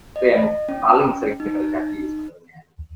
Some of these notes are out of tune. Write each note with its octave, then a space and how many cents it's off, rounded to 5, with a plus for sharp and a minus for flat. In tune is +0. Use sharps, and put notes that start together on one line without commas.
D#5 -35
C#4 +10
D#4 -15